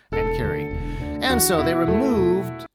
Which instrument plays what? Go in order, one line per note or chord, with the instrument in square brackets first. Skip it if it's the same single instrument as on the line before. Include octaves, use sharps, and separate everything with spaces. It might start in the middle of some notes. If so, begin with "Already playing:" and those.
[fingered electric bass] E1 [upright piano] A4
[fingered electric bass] D2 D3
E1
D2 D3
[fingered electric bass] E2 [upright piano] F#4
[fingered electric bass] B2 B3 [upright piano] E4
[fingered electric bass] E2 [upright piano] A3
[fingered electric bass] B2 B3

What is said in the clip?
and carry. And so they removed